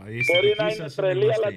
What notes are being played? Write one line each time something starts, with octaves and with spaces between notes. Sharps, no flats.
D7
C#7
G7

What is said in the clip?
Η Μπορεί αισθητική να είναι σας τρελή, αλλά γνωστή.